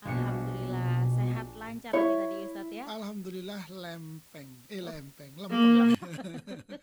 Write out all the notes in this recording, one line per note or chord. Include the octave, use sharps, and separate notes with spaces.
A#1 B2 C#7
E4 C#5
A#3